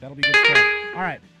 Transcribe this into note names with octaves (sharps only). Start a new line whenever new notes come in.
D5
G#4
A#4
G#4